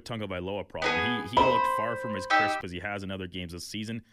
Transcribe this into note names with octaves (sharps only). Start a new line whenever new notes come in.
B3 D#4 G#4
C5 B5
D#4 G4 E6